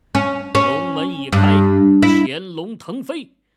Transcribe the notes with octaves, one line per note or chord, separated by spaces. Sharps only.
C#4
C#4
G2
E4